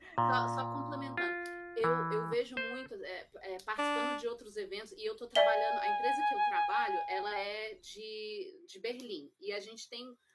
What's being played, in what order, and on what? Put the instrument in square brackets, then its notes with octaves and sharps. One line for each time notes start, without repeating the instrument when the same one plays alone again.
[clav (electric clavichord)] A#2
F4
E3
C5
[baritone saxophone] D4
[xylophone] D5 E5 G7 [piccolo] G#5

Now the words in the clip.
só, só, complementando. Eu, eu vejo muito, é, é, participando de outros eventos, e eu estou trabalhando, a empresa que eu trabalho, ela é de, de Berlim, e a gente tem